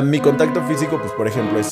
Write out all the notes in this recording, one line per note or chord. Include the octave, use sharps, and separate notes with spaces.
B3 B4 C5 E5
G#4
D3 F3 D#4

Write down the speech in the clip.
mi contacto físico, pues por ejemplo, es